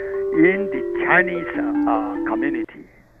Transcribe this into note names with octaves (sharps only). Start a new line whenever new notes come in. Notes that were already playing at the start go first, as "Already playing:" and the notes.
Already playing: G4 D5
G4
G4
D5
F4
F4
D5
B4
D4
D4
B4
E4
E4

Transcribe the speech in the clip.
in the Chinese uh, community.